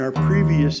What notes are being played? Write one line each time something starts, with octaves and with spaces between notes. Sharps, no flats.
D#2